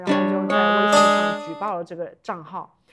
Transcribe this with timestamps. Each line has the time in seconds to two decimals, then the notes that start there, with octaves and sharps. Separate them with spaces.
0.07 G3 D4 C#5
0.50 G#3 C#5
0.93 D4 G#4